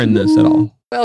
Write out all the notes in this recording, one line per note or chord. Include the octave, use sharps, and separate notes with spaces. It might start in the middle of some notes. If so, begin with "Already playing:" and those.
D4
A#3
F4
B4
D#4